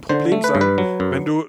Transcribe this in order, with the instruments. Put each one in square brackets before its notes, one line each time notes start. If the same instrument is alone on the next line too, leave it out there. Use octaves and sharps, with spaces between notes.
[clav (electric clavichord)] D3 C5
A3
B4
G2
B4
F#3
F#2